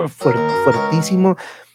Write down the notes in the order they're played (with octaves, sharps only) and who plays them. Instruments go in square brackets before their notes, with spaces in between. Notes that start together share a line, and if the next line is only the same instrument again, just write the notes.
[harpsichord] F#3 [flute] A#4
[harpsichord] D#2
F#2 C5
C#2 C#5 A5